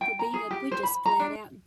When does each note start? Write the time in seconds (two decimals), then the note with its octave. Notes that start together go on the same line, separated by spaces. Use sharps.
0.01 G5
0.19 A#5
0.34 G#4
0.51 G4
0.71 C5
0.83 B5
1.06 A#5
1.20 D4